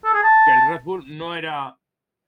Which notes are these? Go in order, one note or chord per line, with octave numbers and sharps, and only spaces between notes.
A4
G#4
A5